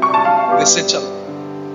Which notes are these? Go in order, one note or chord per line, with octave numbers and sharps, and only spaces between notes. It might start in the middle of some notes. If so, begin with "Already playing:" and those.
C#6
A5
F5